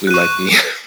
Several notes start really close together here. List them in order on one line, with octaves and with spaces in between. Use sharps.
F#6 D#7 C#6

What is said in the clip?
We might be